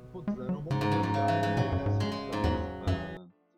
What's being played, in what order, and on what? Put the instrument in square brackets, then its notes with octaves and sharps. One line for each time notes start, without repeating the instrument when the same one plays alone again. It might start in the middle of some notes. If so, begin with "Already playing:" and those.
Already playing: [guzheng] B2
[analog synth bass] G#3
F#3
[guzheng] G#2 [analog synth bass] C#3
[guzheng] G#2
F#2
G#2
C#3
E3
E3
[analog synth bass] B2 [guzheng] F#3
[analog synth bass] F#2
G#2
[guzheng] G#3
G#3
G#2
[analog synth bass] E2 [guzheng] F#3
[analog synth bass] F#2 [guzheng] E3